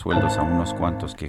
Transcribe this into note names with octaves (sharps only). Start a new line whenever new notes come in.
G#1 A5 F#6